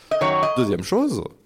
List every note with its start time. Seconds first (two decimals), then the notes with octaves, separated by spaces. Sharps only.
0.11 D#5
0.21 F#2 D#3 F#3 C#5
0.43 D#5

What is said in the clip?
Deuxième chose,